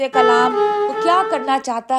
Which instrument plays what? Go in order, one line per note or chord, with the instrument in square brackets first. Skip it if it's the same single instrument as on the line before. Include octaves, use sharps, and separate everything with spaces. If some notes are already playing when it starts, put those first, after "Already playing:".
[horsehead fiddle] A4
G#4
A4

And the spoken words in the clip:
نے کلام، وہ کیا کرنا چاہتا